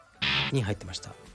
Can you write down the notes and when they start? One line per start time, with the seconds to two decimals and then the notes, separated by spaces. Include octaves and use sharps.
0.23 C#2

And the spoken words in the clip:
に入ってました。